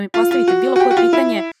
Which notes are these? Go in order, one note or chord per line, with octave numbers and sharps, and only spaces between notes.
F4
F4
F#4
F#4
G4
F#4
F4
E4